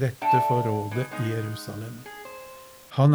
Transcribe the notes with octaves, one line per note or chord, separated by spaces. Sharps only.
D3 D4 A4 E5 G5 A#5
E3 D#5
G#3 B3 D#4
G#4
C5